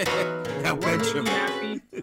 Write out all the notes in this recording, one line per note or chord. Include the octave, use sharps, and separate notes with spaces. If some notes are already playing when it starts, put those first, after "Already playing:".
E3 F#3 B3 D#4 F4 F#4
A#2 C#3
A2 E4
A#3
C4 C#4 F#4 G#4 A4
B4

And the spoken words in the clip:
now you want bench to make me him. happy,